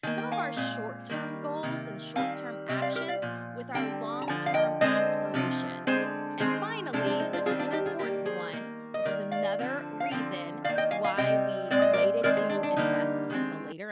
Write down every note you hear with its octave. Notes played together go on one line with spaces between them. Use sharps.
D#3 A#3 G#5
G5
F5 G#5
A#2 G#3 C4
D#3 G3 A#3
C3 D#3 A#3
D#3 G3 C4 F5 G#5
C3 G3 C4 D#5 G5
D5 F5
G4 A#4
D5 F5
A#2 F3
D3 G3 C4 G5 A#5
A#5
D3 F3 G#5
F5
D#5 G5
D3 G#3 C4 C5 D#5
C3 F3 C4
D3 G#3 C4 G#4 C5
D#3 G#3 C4 G#4 C5
C3 F3 G#3 C4 D4
D4
D#4
D4 F4
D#3 G3 C4 F4 G#4
D4 F4
D#4 G4
F4 G#4
D#3 G3 A#3 G4 A#4
G#4 C5
D#3 A#3
D#5
D#3 A#3 A#4 D5
D5 F5
D3 F3 C4
F5
D3 F3 C4 G5
D#3 A#3 D5 F5
D#5 G5
F5 G#5
F5 G#5
C3 G3 C4 D#5 G5
A#2 G#3 C4 D5
D#5
A#4 D5
D#3 G#3 C4 A#4 D5
G#4 C5
D4
D4
D3 G3 A#3 D#4
D#3 G#3 C4